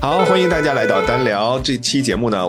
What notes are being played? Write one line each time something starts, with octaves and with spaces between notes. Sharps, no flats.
B4
A4
B4
A4